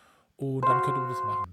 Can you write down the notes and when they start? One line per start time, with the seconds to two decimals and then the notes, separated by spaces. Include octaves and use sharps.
0.62 C5
0.66 F5
0.70 F#4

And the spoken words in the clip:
Und dann könnte man das machen.